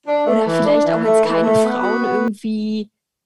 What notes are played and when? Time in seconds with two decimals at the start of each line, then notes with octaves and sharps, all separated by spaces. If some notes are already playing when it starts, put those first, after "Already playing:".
0.06 D4
0.26 A3
0.46 E3
0.65 D4
0.85 E3
1.04 A3
1.24 E3
1.43 A3
1.63 B3
1.83 F#4
2.01 B3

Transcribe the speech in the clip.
Oder vielleicht auch jetzt keine Frauen irgendwie,